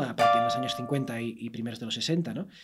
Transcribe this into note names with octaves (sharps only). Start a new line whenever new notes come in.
D5 F5 D6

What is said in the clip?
A partir de los años 50 y, y primeros de los 60, ¿no?